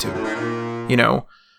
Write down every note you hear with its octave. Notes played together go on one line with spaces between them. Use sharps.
F#2
A2
D#3
A#2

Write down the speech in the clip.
to." You know.